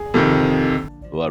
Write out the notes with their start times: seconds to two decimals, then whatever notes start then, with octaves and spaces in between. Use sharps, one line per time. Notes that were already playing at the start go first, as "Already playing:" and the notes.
Already playing: G#4
0.14 F2 C3 D#3